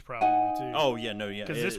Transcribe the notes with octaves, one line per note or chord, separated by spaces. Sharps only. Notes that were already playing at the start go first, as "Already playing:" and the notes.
D#4 F#5 G#5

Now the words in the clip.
probably, too. Oh yeah, no, yeah, Because this